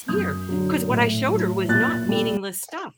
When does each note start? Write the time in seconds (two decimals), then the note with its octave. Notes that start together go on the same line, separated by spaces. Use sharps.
0.08 F#2 D#6 G6
0.49 D3 F#3
0.89 A2
1.28 F#3
1.68 A#2 F#6 A6
2.09 G3